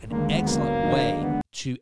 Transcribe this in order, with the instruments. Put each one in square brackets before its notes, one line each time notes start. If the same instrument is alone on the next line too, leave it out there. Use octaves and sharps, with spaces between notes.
[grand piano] D#2 D3 G#3 [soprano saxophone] A#3
[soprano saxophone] B3
[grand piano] D3 F#3 B3 [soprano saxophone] A#3
[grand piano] D#3 F#3 D4 G#4 D#5
[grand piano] D3 G#3 D4 [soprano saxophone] B3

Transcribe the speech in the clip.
an excellent way to